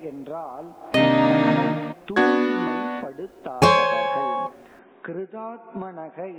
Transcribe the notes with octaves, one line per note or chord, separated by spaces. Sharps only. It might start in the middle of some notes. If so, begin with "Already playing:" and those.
C3 D#3 A#3 D4 D#4 D#5
B3 D4 F#4 G#6
C5 C#5 G#5